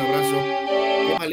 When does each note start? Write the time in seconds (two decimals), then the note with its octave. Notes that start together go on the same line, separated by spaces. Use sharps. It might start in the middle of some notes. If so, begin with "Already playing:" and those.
Already playing: C#4 G4
0.66 A3 C#4 G4 D5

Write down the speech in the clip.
abrazo. Qué mal